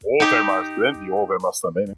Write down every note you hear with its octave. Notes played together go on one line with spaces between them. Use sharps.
D#4 G4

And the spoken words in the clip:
Overmars, grande Overmars também, né?